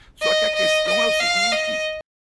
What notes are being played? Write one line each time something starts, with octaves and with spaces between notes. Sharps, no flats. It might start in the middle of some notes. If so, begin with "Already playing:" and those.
D#5
D#5
D#5
F5
D#5